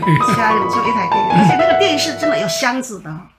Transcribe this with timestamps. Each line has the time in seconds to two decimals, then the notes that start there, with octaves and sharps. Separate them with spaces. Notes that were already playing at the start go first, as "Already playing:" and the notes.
0.02 B5
0.20 D#6
0.38 B5
0.50 C#6
0.62 B5
0.73 C#6
0.85 B5
1.12 A5
1.30 G#5
1.49 F#5
1.59 E5
1.71 F#5
2.23 E5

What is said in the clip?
家里就一台电视，而且那个电视真的有箱子的，